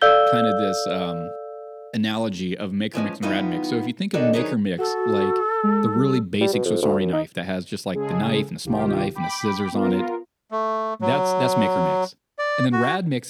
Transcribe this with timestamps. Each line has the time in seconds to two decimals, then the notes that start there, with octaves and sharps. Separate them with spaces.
0.01 A4 D5 F5 E6 G6 G7
2.93 E3 F3 G#3 C#4
3.23 E3 G3 B3 D#4 F4
4.14 D#3 G#3 D4 D#4 F#4 A4
4.33 D#3 F#3 G#4 B4 C#5
4.78 F#4 A4
5.63 G#3
5.95 G3
6.41 G3
6.53 B2
6.65 F2
6.82 D2
6.99 F#2
7.13 D#4
7.94 C#3 G#3 G#4 A4
8.64 C2 D#3 F4 G4
9.15 G5 B5 D6
9.72 B3 F4 A#4
10.51 A3
11.02 F#3
12.39 D5
12.73 F#4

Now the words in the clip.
kind of this um, analogy of Maker Mix and Rad Mix. So if you think of Maker Mix like the really basic Swiss Army knife that has just like the knife and the small knife and the scissors on it, that's that's Maker Mix. And then Rad Mix